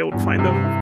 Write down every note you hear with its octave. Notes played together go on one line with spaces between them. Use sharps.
E2 G2
C3
E4